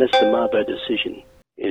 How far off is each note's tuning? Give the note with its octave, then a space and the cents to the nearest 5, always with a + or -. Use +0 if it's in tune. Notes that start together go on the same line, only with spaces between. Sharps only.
C5 +0 G5 +0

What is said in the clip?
that's the Mabo decision in